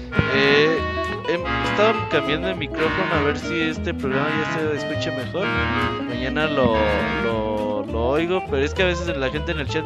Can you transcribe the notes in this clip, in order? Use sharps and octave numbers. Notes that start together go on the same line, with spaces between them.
D#3 G#3 C#4 A#4
F#4
A#2 A#3 C#4 G#4
G#4
G#4
D#3 G#3 D#4 F#4
G#4
A#4
C#3 G#3 C#4
D#5
A#2 A#3 D#4 A#4
G#4
D#5
D#5
D#3 A#3 D#4 C#5
A#4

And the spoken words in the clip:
Eh, em, estaba cambiando el micrófono a ver si este programa ya se escucha mejor. Mañana lo, lo, lo oigo, pero es que a veces la gente en el chat